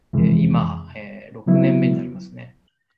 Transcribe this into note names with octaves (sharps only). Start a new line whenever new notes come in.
F2 C3 E3 G#3
C#3 F#3 B3 E4